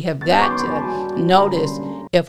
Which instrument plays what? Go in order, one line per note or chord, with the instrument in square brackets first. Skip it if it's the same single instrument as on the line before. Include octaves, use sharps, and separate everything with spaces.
[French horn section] F#2 D#3 F#3 B3 [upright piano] A6
[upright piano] G6
D6
C6
B5
G#5
[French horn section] G3 A#3 C#4 F#4 [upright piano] A5
[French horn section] G2 D3 G3 A#3 C#4 [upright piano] A#5
[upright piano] B5
C6